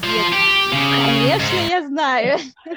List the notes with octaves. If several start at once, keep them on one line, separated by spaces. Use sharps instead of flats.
F3
G4
C#3
G#2